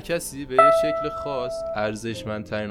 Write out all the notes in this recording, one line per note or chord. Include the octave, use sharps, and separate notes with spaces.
E5